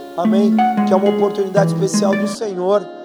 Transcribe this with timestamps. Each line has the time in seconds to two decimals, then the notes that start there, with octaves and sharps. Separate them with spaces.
0.25 A3
0.59 F#5
0.77 G#3
1.06 G#4
1.57 E3
1.94 G#3
2.13 D5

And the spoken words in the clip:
amém? Que é uma oportunidade especial do Senhor